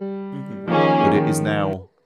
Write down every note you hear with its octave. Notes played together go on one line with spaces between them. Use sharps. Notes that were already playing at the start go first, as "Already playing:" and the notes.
Already playing: G3
D#3 F3 A#3 C#4 G#4
D#3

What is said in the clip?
Mm-hmm. But it is now